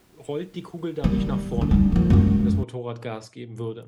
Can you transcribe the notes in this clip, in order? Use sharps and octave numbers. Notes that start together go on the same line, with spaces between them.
D#3 G3
D3 D4
G3 D#4
D#3 F3
F#2 G#3